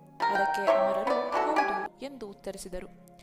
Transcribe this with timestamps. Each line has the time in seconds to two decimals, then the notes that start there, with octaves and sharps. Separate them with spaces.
0.20 G3 A#4
0.35 G5
0.67 C3 G4 C#5 E5
1.07 B3 D5
1.32 D3 E3 F#4 A4
1.56 G4 G#5